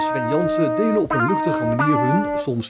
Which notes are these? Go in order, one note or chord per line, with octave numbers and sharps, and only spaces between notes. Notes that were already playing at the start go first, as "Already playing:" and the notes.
Already playing: D#4
D#4
F4
D#4
D4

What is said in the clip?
Sven Jansen delen op een luchtige manier hun soms